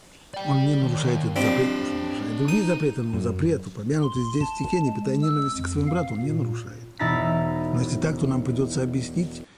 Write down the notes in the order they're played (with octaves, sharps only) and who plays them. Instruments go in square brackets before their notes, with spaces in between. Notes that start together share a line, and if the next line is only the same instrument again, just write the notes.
[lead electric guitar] D5 G5
D#2
[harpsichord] F3 G3 C4 [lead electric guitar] D4 D#5
[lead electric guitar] D#4 [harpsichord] D#6
[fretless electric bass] F#2
[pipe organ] C6
A5
G#3
E6
F2
F5
A#2
[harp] E1 D#4 E4 A#5 A6 B6